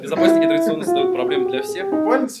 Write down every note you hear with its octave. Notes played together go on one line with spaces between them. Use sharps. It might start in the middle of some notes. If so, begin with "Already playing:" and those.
E4
F4
F#4
F4
F#4
G4
F#4
G4
G#4
G#4
G4
D#4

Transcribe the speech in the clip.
безопасники традиционно создают проблемы для всех. Буквально,